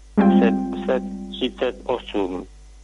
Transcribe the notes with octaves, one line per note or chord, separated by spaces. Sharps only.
G3 G#3 C4 F4 G5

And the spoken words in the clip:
738.